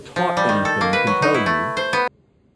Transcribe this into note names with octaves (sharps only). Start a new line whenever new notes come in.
F3
G3
D#3
A4
A#3
B4
F#3
D#4
E4
A3
C5
B3